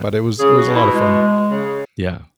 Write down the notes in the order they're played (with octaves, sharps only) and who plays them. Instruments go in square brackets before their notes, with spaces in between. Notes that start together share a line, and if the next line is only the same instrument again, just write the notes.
[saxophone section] C#3 [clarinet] G#4
[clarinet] F#4
[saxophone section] B2
[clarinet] E4
G#3
G#3
[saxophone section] C#3